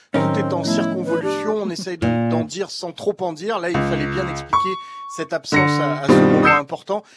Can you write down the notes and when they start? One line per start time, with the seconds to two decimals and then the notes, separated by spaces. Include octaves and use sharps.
0.14 A2 D#3 F#3 C4 C#4 D#4 A#4
0.64 F3 A3 B3 E4
1.05 B4
1.23 D4 G4
2.02 A#2
3.74 C#2
4.53 C#6
5.52 D3 A#6 C#7
6.08 G2 B2 D#3 G3 C4 F4
6.43 D#6 E6 G6 C7 C#7 E7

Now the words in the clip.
tout est en circonvolution. On essaye de- d'en dire sans trop en dire. Là, il fallait bien expliquer cette absence à, à ce moment important.